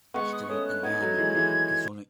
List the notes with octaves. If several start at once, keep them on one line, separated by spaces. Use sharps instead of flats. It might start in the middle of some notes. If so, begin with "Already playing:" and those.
G#3 B3 C#6
D#6
C#6
A3 C#4 D#6
F#6
B3 D#4 G#6
F#3 A3
E3 G#3
E3 G#3